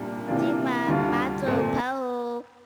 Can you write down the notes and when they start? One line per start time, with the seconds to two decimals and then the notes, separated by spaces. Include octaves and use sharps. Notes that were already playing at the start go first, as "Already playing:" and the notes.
Already playing: C2 A#2 G3 A#3 D4
0.27 C3 E3 A#3 D4 F4
0.87 D2 D3 G3 D4 F4
1.46 A#2 A3 C4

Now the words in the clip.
金门、马祖、澎湖，